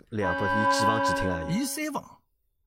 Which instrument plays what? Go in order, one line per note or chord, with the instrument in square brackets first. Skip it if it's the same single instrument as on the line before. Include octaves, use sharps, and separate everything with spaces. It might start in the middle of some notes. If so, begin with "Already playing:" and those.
[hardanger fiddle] C#4 [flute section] B5 G6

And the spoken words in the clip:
两百，伊几房几厅啊？有伊三房，